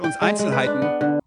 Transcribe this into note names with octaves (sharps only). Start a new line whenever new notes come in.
G5
G#3
G#3
B4
D4
B3
D3